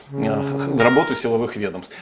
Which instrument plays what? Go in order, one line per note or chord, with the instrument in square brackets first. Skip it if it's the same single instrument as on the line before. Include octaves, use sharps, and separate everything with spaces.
[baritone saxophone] C#3
[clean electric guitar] A#4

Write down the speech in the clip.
э, работу силовых ведомств?